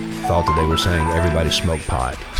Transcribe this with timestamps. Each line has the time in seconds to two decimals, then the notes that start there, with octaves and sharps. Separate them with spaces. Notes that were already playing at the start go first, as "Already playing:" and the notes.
Already playing: A2 E3
0.24 F#5
0.35 A5
0.48 C6
0.58 A2 E3 B5
0.71 E6
0.82 F#6
0.94 G6
1.00 B5
1.06 A5
1.18 E5
1.28 A2 F#3